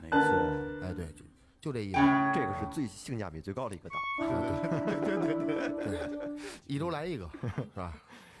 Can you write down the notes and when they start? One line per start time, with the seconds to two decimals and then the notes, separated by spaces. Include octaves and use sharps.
0.12 D3 A#4 B4 A5 F#6
1.94 A2 C#3 G5
3.90 C#6
4.18 D4 E4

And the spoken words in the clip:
没错，对，哎，对，就就这意思。这个是最性价比最高的一个档。对对对对对对一周来一个， 是吧？